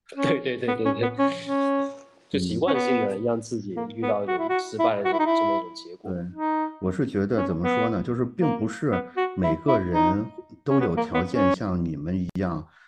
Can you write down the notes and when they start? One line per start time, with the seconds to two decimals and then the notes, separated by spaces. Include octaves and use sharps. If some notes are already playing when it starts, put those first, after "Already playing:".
0.17 C#4
0.68 B3
0.85 C#4
1.02 B3
1.19 C#4
1.44 C#4
2.67 C#4
2.73 B3
3.77 A#3
4.02 B3
4.27 F#4
4.38 E4
4.49 F#4
4.79 E4
5.05 F#4
5.13 E4
5.19 D#4
5.26 E4
6.34 D#4
7.37 C#4
7.63 B3
8.40 A#3
8.92 B3
9.17 F#4
9.43 E4
9.68 E4
9.94 D#4
10.69 C#4
10.80 B3
10.97 A#3
11.14 B3
11.32 C#4